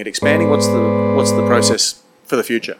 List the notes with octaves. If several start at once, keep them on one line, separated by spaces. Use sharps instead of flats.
G#2 G#3 B3 B4 C5 D5